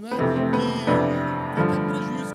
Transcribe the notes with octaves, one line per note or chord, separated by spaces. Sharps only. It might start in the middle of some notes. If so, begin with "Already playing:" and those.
B3
F2 C3 E3 A3 C4
A3 C4
B3
F2 C3 E3 B3 D4
G2 D3 F3